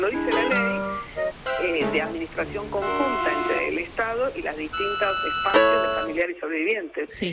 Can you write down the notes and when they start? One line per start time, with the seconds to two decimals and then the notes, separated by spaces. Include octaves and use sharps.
0.13 G#3 D4 E4
0.31 G#4 A#4 B4
0.52 G3 A#3 F6
1.17 F#3 A#4 D#5
1.46 C5 E5 G5 F6 F#6 B6
1.80 C#3 G#3 A3
2.39 D2
2.82 D4 F#4 A#4 E5 C6
3.15 E4 F4
4.73 E6 F#6
5.54 A3 E4 C#5